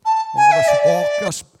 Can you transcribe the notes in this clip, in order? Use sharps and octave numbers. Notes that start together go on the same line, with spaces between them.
A5
G#5
E5
D5
D5